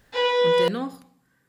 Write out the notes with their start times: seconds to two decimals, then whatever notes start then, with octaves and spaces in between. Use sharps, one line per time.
0.13 B4